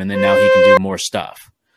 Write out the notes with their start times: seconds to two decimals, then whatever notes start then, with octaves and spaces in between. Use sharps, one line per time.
0.17 C5